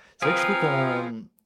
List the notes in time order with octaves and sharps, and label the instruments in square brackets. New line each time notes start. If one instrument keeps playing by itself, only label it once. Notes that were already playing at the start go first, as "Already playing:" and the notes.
[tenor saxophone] F3 [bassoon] C4 [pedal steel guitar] G#4 A#4 B4 [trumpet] F5